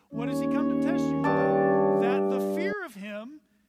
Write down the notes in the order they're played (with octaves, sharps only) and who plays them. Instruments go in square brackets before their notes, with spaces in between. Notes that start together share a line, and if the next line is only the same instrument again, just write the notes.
[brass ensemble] D#2 C#4 C#5
[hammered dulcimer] G2 D5 A5